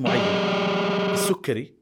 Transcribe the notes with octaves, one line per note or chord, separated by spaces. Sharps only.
F#3 G4 G#4 D5 D#5